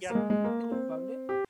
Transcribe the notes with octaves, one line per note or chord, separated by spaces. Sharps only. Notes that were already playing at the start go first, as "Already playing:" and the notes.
A#3
G#3
G#3
A#3
C4
G4